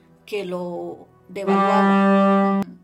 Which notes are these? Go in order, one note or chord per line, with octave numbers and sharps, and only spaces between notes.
G3